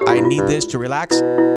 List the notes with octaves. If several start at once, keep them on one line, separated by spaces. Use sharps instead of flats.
A2 G4
F4
G2 E4
F4
G2
B2 E4
E4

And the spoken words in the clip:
I need this to relax.